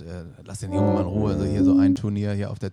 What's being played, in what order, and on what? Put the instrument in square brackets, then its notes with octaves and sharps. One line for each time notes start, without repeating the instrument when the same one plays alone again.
[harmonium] G#2 F#3 D4
D2
[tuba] C#4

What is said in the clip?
äh, lass den Jungen mal in Ruhe, also hier so ein Turnier hier auf der